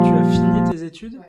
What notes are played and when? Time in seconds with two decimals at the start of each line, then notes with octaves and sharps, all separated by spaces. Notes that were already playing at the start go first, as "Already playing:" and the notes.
Already playing: A#2 F3 G3 F4
0.34 A#2